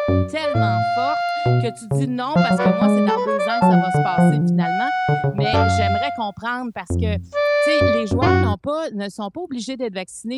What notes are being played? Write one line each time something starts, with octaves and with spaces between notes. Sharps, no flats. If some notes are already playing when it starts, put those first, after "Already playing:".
Already playing: D5
F#2
D5
A2 F5
B2
C#3
F3 F5
F#3
F#4 B4 D5
F#3
G#3
A4
B4
C#5
D5
F5
F#3 A5
F3 F#5
D3
F3
D3
F3
F#5
D3
C#3
C#3
F#5
F#2 A4 D5 F5
F2
D5
F#2
F#2
G#2 F4
F#2 F#4